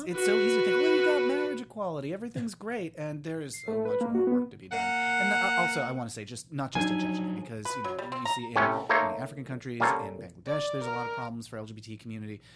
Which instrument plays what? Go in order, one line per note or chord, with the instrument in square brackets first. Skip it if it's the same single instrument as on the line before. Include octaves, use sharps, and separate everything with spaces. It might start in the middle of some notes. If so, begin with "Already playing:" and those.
[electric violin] F#4 B4
[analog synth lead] C7
A3
B4
A#3
F#4
B3
[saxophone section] A#3 F#5
[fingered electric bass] F3 F#3 [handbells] D4 D#4 [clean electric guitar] G#5
[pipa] B4
F#3
G3
C4
A#5
[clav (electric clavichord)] A2 C3 A3 C#4
A3 A#3 D#4 A#4 C5 C#5
G3 A#3 C#4 A4 A#4 C5
[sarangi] D5
A#4